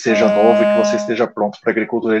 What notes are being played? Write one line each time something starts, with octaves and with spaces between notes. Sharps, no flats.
G#3